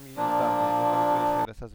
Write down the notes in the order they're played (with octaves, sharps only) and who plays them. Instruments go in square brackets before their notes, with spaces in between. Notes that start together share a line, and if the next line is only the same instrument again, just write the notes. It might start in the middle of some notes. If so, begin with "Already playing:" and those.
[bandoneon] A#2 F3 A#3 D4